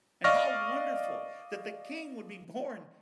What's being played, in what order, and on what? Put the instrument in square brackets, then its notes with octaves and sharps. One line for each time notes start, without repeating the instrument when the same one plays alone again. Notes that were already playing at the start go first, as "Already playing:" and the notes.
[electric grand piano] D5 D#5 F5 C#6 F6 A#6